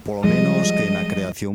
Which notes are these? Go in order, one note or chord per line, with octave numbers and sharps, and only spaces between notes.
F3 G3 G#3 D#5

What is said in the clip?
por lo menos que en la creación